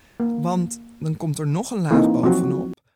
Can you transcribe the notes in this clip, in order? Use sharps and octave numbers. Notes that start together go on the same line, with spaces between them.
A#3
E3 A#3 C4 D#4
F3 F#3 C4 F#4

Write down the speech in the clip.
Want dan komt er nog een laag bovenop.